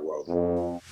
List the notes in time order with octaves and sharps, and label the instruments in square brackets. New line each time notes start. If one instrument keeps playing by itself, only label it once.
[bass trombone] F2